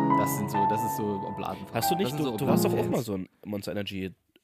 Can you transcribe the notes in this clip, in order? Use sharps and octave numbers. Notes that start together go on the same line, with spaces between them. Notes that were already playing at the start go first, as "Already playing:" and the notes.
Already playing: C#3 E3 G#3 C#4 A#5
B5
A5
G5
A#2 F3 G#3